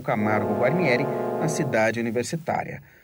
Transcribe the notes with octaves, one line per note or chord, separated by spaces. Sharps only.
B2 D3 F3 G#3 A3